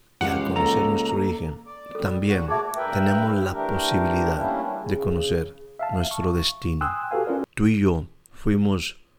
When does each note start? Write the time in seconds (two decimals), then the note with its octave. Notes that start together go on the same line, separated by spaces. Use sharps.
0.21 C#2 G4 F5 F#5
0.56 A#3 A4 A#5
1.66 D5
1.95 G3 A4
2.29 A#2 F#4
2.48 A3 F#4 G#4 D5 E5 A5 D6 G#6
2.76 G2 A#4 B4 E5 G5
3.52 E3 A3 D4 G4 A#4
4.36 G3 A3 A#3 C#4 D4 E4
4.78 C#3
5.79 E5 F5 A5
6.11 C#6
6.81 G5 G#5 C6 D#6 E6 F#6
7.11 F#4 G4 A4 B4 F5 G#5
7.27 C#4 F4 A#4 D5